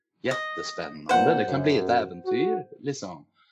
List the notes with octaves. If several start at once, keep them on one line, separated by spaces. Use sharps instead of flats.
D#5
A#2 A#3 B3 C5 F#5
F#2
F#4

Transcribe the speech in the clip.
jättespännande. Det kan bli ett äventyr. Liksom.